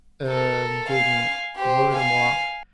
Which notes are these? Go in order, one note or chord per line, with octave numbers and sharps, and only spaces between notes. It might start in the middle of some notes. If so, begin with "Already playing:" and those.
A4 A#4
F5 G#5
G4 C5
F5 G#5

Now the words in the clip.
äh, gegen Voldemort